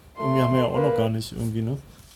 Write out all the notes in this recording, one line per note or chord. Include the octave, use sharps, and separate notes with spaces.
A3 C6
A#3 B4